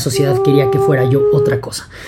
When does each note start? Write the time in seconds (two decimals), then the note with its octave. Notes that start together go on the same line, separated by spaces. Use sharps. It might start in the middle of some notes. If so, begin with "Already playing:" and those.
0.13 G4
0.26 F#4
0.37 G4
1.14 G#4